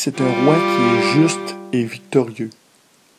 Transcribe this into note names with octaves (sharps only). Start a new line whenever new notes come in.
G3 F4 G4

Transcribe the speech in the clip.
c'est un roi qui est juste et victorieux.